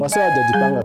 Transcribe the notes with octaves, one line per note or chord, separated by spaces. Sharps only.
D#5 G#5
G3 G#4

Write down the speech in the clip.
wase wajajipanga